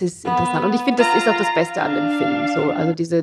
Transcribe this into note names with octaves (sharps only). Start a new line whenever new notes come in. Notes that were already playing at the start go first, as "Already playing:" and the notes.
B3
F4 A#5
D4 F5